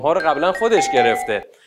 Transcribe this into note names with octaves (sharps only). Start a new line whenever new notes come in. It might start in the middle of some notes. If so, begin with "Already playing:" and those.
G6
A#6
G5
F#5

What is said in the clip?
ها رو قبلا خودش گرفته.